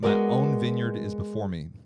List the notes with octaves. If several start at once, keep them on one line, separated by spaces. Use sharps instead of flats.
G#3 B3 F#4 A#4 D5